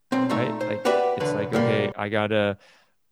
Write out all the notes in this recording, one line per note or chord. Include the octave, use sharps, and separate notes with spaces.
B1 C4
A#2 A3 D#4 E5
C5
F#4 G4 B4 D5 E5 F#5
B1 E2 D3 B4 B5
B2 G3 A#3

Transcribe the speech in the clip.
right? Like it's like okay i gotta